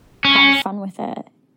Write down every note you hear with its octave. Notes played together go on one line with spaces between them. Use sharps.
C#4